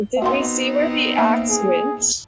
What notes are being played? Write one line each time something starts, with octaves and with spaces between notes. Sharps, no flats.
B3 C4 D#4 F#4 F#5 C6
A#3 E5
G#4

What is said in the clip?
Did Uh, we see where the axe went?